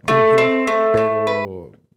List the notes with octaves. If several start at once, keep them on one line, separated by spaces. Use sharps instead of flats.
A3
C4
A3
A3
B4